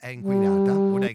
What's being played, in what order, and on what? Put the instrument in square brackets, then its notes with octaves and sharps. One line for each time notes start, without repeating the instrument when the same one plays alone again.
[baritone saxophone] G3